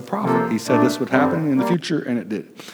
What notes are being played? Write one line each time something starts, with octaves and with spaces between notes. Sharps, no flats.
C3 F3 A#3 F4 A4
A#2 A3 D4
G2 D3 G3 C4
G3 A#3